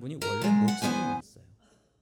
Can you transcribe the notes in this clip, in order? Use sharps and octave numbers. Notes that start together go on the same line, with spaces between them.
A#4 A#5
A#2 G#3
F#5
E2 D#3 B3 C5 G#5